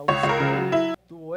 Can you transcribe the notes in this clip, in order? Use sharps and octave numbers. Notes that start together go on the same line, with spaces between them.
C#2 C#5
C#2
A#4
C#3
F#3
E4